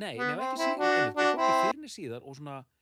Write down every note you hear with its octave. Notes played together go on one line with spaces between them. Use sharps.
B3
C4
C4 E4
D4 F#4
D4 F#4
C4 E4